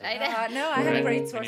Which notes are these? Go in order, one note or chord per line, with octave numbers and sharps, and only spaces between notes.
C#3 B3 C#4 A#4 D#5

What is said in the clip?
of- I know. Uh, no, I have right? great When sources.